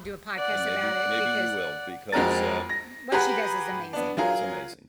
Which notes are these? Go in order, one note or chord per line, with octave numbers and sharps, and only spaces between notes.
D5 F#5
F2 G#3 C4 F#4 A#4 A6
A#6
G4 G#4 B4 F#5 A#5 B5
B3 D4
F#3 F4 G#4 A#4